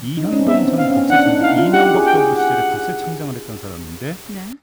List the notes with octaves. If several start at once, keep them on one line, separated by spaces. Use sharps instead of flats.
D#4
D4
C#4
C4
B3 E5
C4
F5
C#4
D4 F#5
D#4
E4 F5
F4
G4 F#5
G#4
G5
G#4
F#5